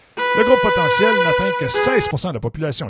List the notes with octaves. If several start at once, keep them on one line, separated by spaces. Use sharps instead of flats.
B4
G#4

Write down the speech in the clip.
le groupe potentiel n'atteint que 16% de la population.